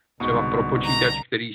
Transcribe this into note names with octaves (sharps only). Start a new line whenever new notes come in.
C2 G#2 B2 D3
A#5